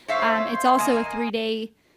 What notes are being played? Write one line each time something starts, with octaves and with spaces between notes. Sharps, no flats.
C5 C#5 E5 F5
C6
A#3 D#5 G#5